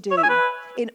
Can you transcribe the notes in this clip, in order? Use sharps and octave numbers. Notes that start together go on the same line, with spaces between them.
C#5
E5
G#5
B4